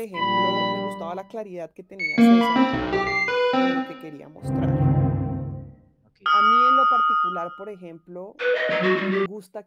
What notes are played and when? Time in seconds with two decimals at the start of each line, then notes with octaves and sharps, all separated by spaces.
0.15 A#1 G3 B5
1.99 C#7
2.18 A#3
2.41 B5
2.56 C4
2.73 B1
2.93 G4
3.07 C7
3.28 B4
3.53 C4
4.40 F#1 C#2 G2 C3 D#3 C4
6.26 D#6 F6
8.40 B4
8.55 D#5
8.70 F#3
8.83 F#4
8.97 G3
9.11 G4